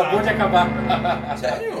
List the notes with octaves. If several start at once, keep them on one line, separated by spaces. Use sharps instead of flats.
D2 B2